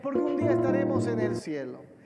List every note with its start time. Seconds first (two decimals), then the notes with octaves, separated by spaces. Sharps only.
0.15 B3 F4
0.41 A#2 E4
0.50 F4
0.58 E4
0.68 G3 D#4
0.95 A#2
1.21 B3 F4